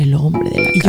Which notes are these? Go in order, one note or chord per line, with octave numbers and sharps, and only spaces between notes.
F4 G#5
B4 D7